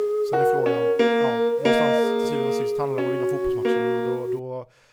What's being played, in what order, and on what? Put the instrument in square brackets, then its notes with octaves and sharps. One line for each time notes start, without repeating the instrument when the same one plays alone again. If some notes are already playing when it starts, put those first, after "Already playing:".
Already playing: [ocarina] G#4
[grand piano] F#4 [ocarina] A#4
[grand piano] C#4
A#3
[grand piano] A#3 [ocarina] D#5
[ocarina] A#4
G#4
G#4
[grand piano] C#4 [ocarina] F#4
[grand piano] A#3